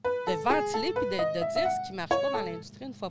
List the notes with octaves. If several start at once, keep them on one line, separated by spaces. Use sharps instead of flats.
B4
A4
G#4
A4
B4
D#5
E5
E5
F#5
C#5
A4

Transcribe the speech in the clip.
de ventiler puis de, de dire ce qui ne marche pas dans l'industrie une fois